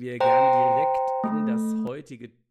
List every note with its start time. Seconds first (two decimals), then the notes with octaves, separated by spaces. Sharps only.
0.20 C5 G5 A#5
1.24 A3